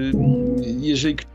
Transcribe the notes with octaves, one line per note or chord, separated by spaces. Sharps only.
G#3
C#3
B3